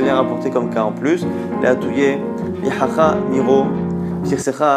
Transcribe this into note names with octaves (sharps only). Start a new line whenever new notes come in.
A#2 F3 C4 D#4
A#2 F3
F#2 F3 A#3 C#4
A#3
G#3 C4
F#2 F3 A#3 C#4
G#3 C4
A#3
F#2 F3
G#3
A#3
F#2 C#3 F#3 G#3
A#3
G#3
A#3
F2 C#3 F3
C#3 F#3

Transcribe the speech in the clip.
vient rapporter comme cas en plus? Les Atouye, les Hacha Niro, Jirsecha